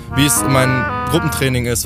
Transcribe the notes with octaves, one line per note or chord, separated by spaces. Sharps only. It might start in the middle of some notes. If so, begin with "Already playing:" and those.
Already playing: A#2
A#3
G#2 B3
D4
B3
A#3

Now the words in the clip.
Wie es in meinem Gruppentraining ist?